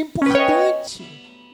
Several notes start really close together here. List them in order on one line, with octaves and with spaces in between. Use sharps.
C#4 B4 G5 C#5 D#5